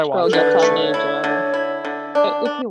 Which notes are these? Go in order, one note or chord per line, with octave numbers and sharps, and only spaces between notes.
A4
D3 B4
A3
C#5
E4
D3
E4
D3
D4
D4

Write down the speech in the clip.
I girl it gets amnesia. I- If you